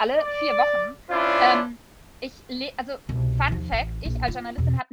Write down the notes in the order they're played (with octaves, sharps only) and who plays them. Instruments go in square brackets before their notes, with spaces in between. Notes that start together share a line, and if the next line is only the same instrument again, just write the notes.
[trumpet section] D5
C#4 D4 E4 F4 C5 D5
[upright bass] C2 B2
D#2 F3
A1
A#1
F4
E2 B2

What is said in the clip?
alle vier Wochen. Ähm, ich, also Fun Fact, ich als Journalistin habe